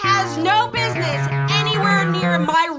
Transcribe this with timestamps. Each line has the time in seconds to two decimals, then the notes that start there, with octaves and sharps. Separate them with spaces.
0.04 A#2
0.77 B2
0.95 C3
1.13 C#3
1.31 C#3
1.50 D3
1.74 D#3
1.83 F#3
1.90 F3
1.98 E3
2.22 F3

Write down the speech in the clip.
has no business anywhere near my